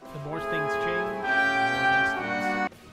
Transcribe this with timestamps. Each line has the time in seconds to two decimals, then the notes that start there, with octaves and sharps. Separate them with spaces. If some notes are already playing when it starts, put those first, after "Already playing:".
Already playing: C4 E4 G4
0.31 A3 C4 E4 G#4 G#5
1.22 A3 C#4 F4 G4 G5
2.14 G3 A#3 D4 F#4 F#5